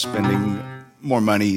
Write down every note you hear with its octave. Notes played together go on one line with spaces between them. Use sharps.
B2
A2
C3
C3